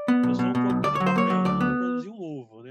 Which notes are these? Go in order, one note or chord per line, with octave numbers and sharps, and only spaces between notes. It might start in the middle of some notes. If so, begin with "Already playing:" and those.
Already playing: D5
B3
B1
B2
B2
B1
D2 D5
C#5
F#3
C5
A#3 C#5
F#3
D2 D5
B3